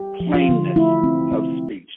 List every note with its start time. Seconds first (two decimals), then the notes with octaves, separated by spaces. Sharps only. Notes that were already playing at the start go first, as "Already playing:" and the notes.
Already playing: G4
0.20 F3
0.34 F4
0.49 D3
0.76 A3 E4
1.04 C4
1.32 C4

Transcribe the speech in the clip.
plainness of speech.